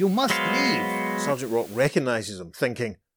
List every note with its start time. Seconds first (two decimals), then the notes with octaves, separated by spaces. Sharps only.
0.30 F#3 G#3 B3 C5 F5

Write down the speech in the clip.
You must leave. Sergeant Rock recognizes him, thinking,